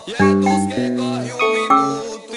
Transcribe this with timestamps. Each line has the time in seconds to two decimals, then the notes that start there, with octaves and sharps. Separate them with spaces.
0.20 G2 D4 G4
0.46 D#4 G5
0.77 B2
1.39 A3 C#6 D#6
1.70 C#3 G5 D6 E6